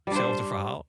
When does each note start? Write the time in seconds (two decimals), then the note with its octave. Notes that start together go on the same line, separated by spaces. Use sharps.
0.07 G3
0.11 D4
0.15 C5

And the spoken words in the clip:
Hetzelfde verhaal.